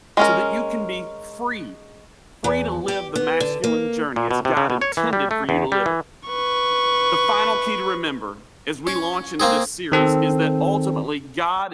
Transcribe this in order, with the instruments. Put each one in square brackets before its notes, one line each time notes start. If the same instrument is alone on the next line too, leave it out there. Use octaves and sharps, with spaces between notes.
[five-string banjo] G#3 C#4 A#4
[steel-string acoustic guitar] E2
G4
B3
D3
A#3
[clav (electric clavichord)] A#2
B2
C3
C#3
B2
C#5
E3
G3
A3
E2
G3
E3
[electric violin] B4 C#6
[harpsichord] C#4
A#3 C4 G#4
[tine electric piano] D#3 C4 A4